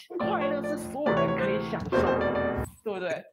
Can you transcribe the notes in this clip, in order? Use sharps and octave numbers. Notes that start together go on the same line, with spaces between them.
A1 A2 F3 D5
C#5
D5
D2 C3 E3 D5
C#5
C#5
C5
F1 E2 B2 C5
C5
D5
D5